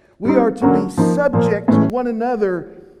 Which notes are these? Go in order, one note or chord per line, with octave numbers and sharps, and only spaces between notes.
G3 C4 D#4
D3 F#3 A#3 C#4 F#4
F3 A#3 D#4
A#2 F3 A#3
A2 E3 A3 C#4